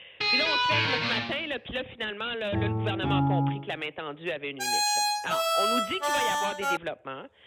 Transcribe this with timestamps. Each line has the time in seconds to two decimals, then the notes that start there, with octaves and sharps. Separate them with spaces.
0.21 G#4
0.46 B4
0.71 A2
0.86 D#3
1.01 A#2
2.52 A2
3.03 C#3
4.60 G#5
5.29 E5
6.02 D4
6.61 C#4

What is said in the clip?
Puis là, on se lève ce matin, là, puis là, finalement, le gouvernement a compris que la main tendue avait une limite. Alors, on nous dit qu'il va y avoir des développements.